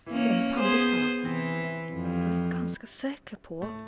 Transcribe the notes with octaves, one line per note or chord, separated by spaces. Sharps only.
A#3 C#4
B3 G#4 C5
E3
F2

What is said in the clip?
två med pannbiffarna. Jag är ganska säker på